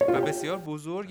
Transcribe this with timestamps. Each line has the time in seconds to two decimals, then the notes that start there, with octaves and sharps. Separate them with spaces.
0.01 C#5
0.08 F4
0.16 G4
0.23 G5